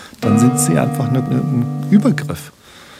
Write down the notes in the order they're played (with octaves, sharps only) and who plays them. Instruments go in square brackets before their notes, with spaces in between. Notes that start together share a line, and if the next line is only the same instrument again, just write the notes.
[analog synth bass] D3 [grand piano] A#3 D#6 [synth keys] B3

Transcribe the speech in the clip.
dann sind sie einfach ein Übergriff.